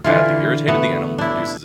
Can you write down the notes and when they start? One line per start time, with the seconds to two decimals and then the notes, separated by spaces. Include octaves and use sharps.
0.04 D3 E3 F4
0.68 A3 B3
1.18 D4 E4